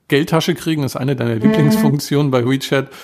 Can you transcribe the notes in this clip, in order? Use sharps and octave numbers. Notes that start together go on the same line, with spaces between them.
A3